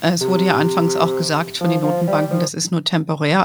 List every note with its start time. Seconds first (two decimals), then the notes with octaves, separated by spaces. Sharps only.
0.21 C3
1.61 F3
1.84 F3
2.08 G3
2.31 F3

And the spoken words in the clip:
Es wurde ja anfangs auch gesagt von den Notenbanken, das ist nur temporär.